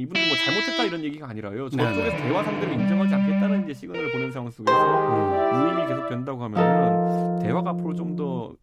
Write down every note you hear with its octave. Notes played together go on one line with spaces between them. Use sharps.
E4
D5 B5
D3 E3
G3
A#4
D#3 G#3 G4 C5
E4 D5 E5
F3 D#4 A4 A#4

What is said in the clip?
이분들이 뭐 잘못했다 이런 얘기가 아니라요. 저쪽에서 네네. 대화 상대로 인정하지 않겠다는 이제 시그널을 보낸 상황 속에서 음. 유임이 계속 된다고 하면은 대화가 앞으로 좀더